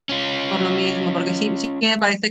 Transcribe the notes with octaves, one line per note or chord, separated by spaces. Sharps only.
C#4 F4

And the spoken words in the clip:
Por lo mismo, porque sí, sí me parece